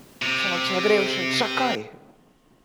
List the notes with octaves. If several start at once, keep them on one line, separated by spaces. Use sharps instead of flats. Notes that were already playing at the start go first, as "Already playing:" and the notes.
C3